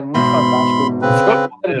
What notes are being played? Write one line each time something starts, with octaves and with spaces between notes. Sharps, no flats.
E2 G#2 B2 B5 C6
C#3 C4 B4